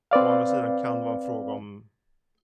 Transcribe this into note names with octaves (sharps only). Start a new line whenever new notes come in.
C4 B4 D5 F5